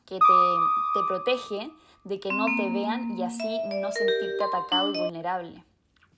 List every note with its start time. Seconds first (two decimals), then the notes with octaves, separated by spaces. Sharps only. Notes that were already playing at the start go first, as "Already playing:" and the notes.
0.21 D6 D#6
2.30 C4
2.47 A#3
3.40 E5
3.71 D5
3.96 A#4
4.08 G4
4.40 C6
4.72 D4
4.95 D#5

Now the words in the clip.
Que te, te protege de que no te vean y así no sentirte atacado y vulnerable.